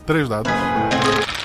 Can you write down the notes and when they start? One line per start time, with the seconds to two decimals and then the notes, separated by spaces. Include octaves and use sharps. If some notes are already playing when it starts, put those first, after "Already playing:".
0.45 F#1 G#4 B4 G#6 B6
0.75 A2
0.91 C4 G#4 F#5
1.04 G#4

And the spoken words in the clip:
Três dados.